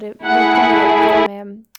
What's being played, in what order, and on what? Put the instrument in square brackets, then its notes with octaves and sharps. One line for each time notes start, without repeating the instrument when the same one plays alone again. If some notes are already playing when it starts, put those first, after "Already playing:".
[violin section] A3 E4 G#4 F#5